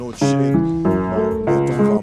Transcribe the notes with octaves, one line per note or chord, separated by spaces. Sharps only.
C#3
E3
F#2
A3
C#2
G#3